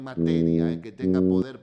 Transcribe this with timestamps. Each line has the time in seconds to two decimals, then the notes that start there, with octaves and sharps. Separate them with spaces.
0.17 E2
1.02 F#2